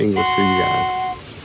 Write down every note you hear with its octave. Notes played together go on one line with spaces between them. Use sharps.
F#4 F#5 C6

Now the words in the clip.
English for you guys.